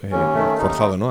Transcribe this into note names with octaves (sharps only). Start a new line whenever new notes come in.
D#2 C#4
D#3 A3
D#2 D#4